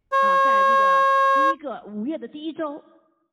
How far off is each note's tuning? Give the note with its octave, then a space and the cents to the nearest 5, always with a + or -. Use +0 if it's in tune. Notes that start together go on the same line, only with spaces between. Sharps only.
C#5 -35